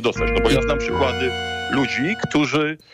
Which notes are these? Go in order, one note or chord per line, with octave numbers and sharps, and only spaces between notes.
G#1 A#3 F4
F2 F#4 F#5 B5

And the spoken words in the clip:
dostać. No bo ja znam przykłady ludzi, którzy